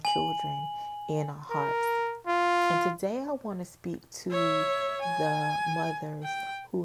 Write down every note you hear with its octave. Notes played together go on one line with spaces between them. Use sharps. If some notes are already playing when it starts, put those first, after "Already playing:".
G#5 F#7
A#4
F4
C#5 E5
G#5
G5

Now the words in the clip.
children in our hearts. And today I want to speak to the mothers who